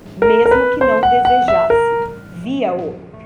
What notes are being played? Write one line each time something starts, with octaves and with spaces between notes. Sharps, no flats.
A#4
A#4
B4
C5
F#5
F#5
E5
A#4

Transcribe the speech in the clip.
mesmo que não desejasse. Via-o.